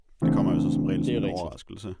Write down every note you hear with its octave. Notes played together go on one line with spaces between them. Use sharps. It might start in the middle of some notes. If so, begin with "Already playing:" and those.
C#3 E3 A3 C4 D4